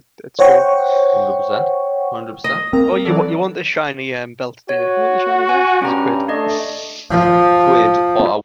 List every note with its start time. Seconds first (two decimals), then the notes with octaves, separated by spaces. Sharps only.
0.39 C5 C#5 F#5 G5 C#6
2.44 D#5
2.73 A#3 C4 A#5
3.05 E3 F#3 A4 D5
4.69 F#4 C#5
5.49 G#5
5.82 G2 C#4 A#5
6.28 A3 D4 D5 D#5
7.10 F3